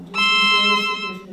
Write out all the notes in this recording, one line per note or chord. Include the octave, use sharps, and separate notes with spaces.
C6 E6